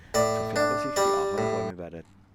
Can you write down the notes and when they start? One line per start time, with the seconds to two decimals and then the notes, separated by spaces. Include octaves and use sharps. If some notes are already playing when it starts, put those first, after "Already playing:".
0.14 A2 D5
0.56 D4
0.96 G3 D5
1.38 A2